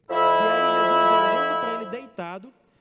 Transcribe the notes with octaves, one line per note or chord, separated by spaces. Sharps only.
F2 F3 E4